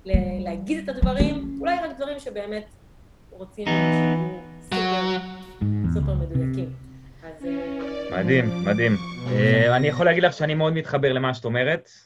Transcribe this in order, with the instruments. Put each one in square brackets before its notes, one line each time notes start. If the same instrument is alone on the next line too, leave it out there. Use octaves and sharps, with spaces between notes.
[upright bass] G3
G3
C#4
[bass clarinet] E3 [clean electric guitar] B3 D#4
[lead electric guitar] F#3
[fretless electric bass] G#2
E2
C#2
C3
[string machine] C#4
D5
F3
D6
C#6
B2
A#6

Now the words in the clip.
להגיד את הדברים, אולי רק דברים שבאמת רוצים שהם יהיו סופר, סופר מדויקים. אז... אה, מדהים, מדהים. אה, אני יכול להגיד לך שאני מאוד מתחבר למה שאת אומרת.